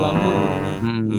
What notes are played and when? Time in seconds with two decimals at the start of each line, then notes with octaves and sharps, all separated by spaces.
0.09 E3
0.15 F2
0.22 C3
0.29 C#3
0.36 G#2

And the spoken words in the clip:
lama. Hmm.